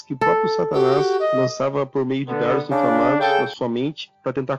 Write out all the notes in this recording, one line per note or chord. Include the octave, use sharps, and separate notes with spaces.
A4
F#4 G4
D#5
D3 B3
C#3 D4
C#3 G#4 A4 G5